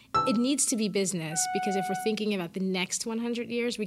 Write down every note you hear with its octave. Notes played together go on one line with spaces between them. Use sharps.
E6
F#5